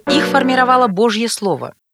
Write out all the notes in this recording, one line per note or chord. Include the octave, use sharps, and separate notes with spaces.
B2 F#3 A#3 D4 B4 C#5